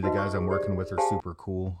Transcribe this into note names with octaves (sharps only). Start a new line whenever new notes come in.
D#4 F#4 B4 C5 D#5 E5
B4 C#6
G#4
G4 C5 D5
G4 G#4 C5 F5 G#5 A5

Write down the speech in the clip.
The guys I'm working with are super cool.